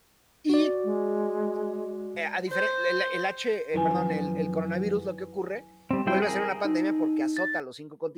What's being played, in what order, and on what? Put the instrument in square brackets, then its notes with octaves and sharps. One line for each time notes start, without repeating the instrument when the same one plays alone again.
[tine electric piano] F#4 D5
[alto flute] G#3
[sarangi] C5
[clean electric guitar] F#2 D#3 F3 [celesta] E4 B4 G#5
[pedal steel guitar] G3 C4
G3 E4 C5 G5
G#4 A#4
[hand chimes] D#4
A6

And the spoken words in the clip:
Y eh, a el, el, H, eh, perdón, el, coronavirus, lo que ocurre, vuelve a ser una pandemia porque azota a los, cinco